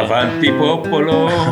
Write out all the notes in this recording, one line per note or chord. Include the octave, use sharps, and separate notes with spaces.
E3
C3
G3
C#4